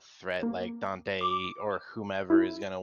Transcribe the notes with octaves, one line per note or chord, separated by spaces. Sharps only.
A#3
D6
E4